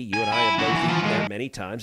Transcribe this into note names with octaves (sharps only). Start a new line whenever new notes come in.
G#5
E4
D4 F#4
E3
F4 A5
G#2 G#3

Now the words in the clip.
You and I have both eaten there many times.